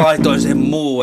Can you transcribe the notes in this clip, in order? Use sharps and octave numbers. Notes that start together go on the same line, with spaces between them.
A#1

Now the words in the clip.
laitoin sen muu,